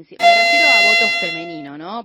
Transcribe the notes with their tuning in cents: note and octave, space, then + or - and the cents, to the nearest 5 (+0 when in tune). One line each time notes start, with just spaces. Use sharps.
F5 -35